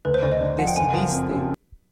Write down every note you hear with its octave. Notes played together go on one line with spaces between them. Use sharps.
D2 B4
C5
D2 D5
D#5
D3
F3 F#5
G5
F#1 G#5
F3
F2
C#3